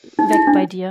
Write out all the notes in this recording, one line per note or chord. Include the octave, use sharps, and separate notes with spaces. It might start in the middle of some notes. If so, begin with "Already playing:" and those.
D#4
E4
D4